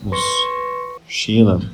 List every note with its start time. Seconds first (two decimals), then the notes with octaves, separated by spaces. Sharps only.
0.12 B4 C6 C#6 A#6 C#7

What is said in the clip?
Nos China,